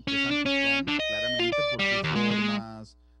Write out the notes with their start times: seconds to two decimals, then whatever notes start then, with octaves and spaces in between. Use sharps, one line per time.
0.08 C#4
0.31 D4
0.46 C#4
0.88 D3
0.99 D#5
1.39 F4
1.52 D5
1.79 G3
2.04 D#2
2.15 G#3
2.31 G#3